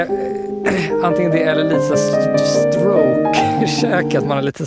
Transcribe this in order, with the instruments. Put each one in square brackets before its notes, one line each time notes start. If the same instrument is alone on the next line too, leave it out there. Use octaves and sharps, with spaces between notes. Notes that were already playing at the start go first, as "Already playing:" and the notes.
Already playing: [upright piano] C4
G#3 G4
G#3
G#3
G4
G#3
D#3 A#4
D#3 D5
C4 D#5
G3 D5
D3 C5
G#3 D5
C4 D#5
D3 D5
A#3 D5
A#3
D#3 D#5
D#3
G#5
A#3 G5
D3
D3
A#3
G#3